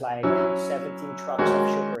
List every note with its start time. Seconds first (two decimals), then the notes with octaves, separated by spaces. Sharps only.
0.23 F#3 C#4 E4
1.39 D#3 G#3 C#4 F#4